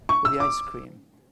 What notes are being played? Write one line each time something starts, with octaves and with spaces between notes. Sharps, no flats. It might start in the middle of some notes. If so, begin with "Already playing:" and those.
C#6
E6
D6